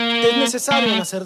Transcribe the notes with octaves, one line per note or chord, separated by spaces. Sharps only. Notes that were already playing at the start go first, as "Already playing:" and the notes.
Already playing: A#3
A#3
A3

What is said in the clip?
te es necesario nacer